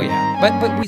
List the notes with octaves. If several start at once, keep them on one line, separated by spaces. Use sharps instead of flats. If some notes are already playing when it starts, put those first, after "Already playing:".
Already playing: G#2 D#3 G3 C4
A#5
G2 G3 A#3 C#4 G#5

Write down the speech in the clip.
yeah, but but we